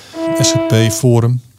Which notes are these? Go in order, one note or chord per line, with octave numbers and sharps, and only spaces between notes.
E4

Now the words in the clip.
SGP, Forum.